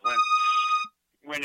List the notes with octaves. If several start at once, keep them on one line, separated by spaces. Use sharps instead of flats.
D#6